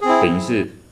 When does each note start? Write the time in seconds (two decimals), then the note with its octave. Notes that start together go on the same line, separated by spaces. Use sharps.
0.01 G#4
0.05 C4
0.09 E4